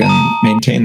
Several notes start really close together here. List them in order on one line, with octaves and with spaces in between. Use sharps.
A5 A#5 D#6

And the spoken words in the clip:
and maintain